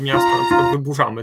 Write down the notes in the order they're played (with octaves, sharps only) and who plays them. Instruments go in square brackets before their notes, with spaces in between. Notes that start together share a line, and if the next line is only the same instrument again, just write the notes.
[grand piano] F4 [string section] A#5
[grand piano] F4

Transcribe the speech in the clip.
miasta na przykład wyburzamy,